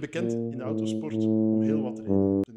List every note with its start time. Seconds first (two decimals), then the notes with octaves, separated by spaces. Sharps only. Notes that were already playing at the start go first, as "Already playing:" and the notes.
0.15 A#2
0.64 A2
1.12 A2
2.08 G2